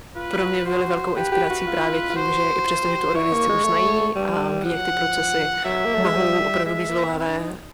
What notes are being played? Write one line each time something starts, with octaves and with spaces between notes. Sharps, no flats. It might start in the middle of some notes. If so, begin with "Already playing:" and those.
F4 B4
F#4 C5
G4 B4
G4
F#4
F4
F4
F#4 C5
F#4
F4
G4
F#4
F4
E4 C#5
A#3
G#3
A3
G3
F3 F#5
F#3
F3
F#3 E5
A#3
A3
G#3
G3
G#3 E5
A#3
B3
C4
D4
D#4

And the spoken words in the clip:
pro mě byly velkou inspirací právě tím, že i přesto, že tu organizaci už znají a ví, jak ty procesy mohou opravdu být zlouhavé,